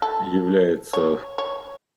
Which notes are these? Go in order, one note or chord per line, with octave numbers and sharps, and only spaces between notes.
A4
C#5
C#5